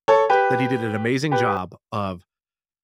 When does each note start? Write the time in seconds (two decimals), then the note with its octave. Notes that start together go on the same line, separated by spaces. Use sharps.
0.08 A4 C#5
0.30 G4 B4
1.32 G4 B4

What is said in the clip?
that he did an amazing job of